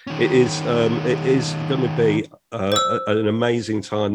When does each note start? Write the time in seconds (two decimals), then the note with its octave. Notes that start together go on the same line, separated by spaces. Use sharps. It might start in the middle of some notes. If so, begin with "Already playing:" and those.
0.07 D#3 C#4
2.72 C5 E6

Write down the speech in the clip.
It is, um, it is going to be uh, an amazing time.